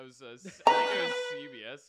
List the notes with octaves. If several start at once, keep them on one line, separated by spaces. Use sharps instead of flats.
B4 A#5